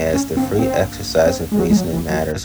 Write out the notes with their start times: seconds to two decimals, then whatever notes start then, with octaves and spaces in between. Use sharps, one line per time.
0.14 C#4
0.37 C4
0.59 C4
1.26 C4
1.52 G#3
1.59 F#3
1.70 G#3
1.77 F#3
1.93 E3
2.10 F#3